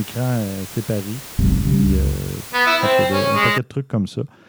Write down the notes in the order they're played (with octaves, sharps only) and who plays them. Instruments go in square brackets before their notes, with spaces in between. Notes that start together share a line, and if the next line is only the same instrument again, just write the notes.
[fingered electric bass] F#1 B1 G#2 C3
C#3 F#3 G3
C#2
[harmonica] B3
E4
C4
C#4
G#3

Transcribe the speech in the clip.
écran séparé. Puis en tout cas, de- un paquet de trucs comme ça.